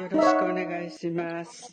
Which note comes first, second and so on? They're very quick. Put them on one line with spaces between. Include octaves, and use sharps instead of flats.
D#4 E5 C#5 F#5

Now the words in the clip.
よろしくお願いします。